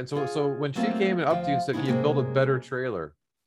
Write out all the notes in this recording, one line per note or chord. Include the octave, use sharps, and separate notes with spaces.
F4 G#4 C#5
F#3 G3 A3 A#3 C4 F4
D2 F3 F4 G5
D3 G#3 C#4 D#4 E4
C3 G#3 A#3 C#4 G#4 G5